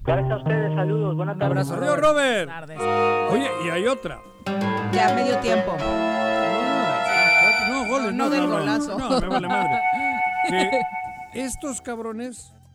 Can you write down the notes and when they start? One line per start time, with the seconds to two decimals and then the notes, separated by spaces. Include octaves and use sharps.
0.08 C3
0.46 D#3
1.42 C#3
2.75 G#2 F#4 A#4 F5 D#6
3.42 C5
4.46 G3
4.61 A2
4.77 G#2
4.93 F#4
5.08 C#4
5.32 B3
5.47 F#3
5.78 A2 A#4 E5 F5 A5
7.07 F#5 D7
8.21 D4
9.44 F#5 A5